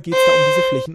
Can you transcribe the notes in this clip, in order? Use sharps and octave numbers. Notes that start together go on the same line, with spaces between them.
C5